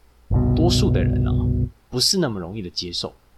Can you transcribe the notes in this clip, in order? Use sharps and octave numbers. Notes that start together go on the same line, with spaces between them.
G1 C2 B2